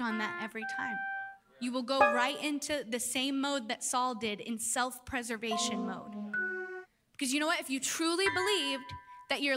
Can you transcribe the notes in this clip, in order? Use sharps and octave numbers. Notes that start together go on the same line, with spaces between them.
F4
G5
D5 G#5 D#6
A3 B3 F5 C6
G#3
F#4 F#6
B5 G6 A6 B6 C7